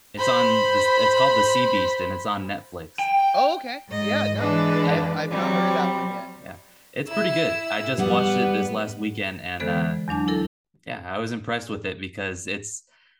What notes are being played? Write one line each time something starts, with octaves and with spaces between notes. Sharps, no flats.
C5 B5
G5
G#2 D#5
E3 G#3 D4 B4
F#3 G3 C4
E4 E6
G3 B3 F#5
D3 E3 G#3 B3 A4 C5
E2 F#3 D4 A5
E4 A4 A#4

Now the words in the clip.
it's on this. It's called The Sea Beast, and it's on Netflix. Oh, okay. Yeah, no. I've I've not heard of that one yet. yeah, it's Yeah. pretty good. I just watched it this last weekend, and uh, yeah, I was impressed with it because it's